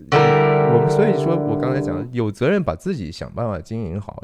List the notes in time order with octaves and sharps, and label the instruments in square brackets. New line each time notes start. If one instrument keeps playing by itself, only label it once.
[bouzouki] D3 G3 E4 A#4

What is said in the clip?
你我们所以说，我刚才讲，有责任把自己想办法经营好。